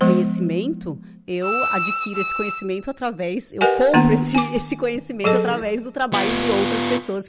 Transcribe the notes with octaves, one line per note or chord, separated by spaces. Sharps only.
F3 G#3 B3 C5
E6
E6
G4 A#4 B4 D#5 F#5 G#5
D#3 A#3 B3 D4 A#5
G#5 D6
F#3 G#4 A4 D#5 A5
B3 F4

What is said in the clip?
conhecimento, eu adquiro esse conhecimento através, eu compro esse, esse conhecimento Perfeito. através do trabalho de outras pessoas